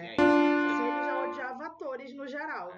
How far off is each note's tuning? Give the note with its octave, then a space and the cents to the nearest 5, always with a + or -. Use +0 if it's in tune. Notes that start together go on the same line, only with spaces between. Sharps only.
D4 -5 F4 +0